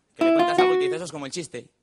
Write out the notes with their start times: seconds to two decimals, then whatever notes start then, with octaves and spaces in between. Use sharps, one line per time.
0.21 E4
0.39 F4
0.58 F#4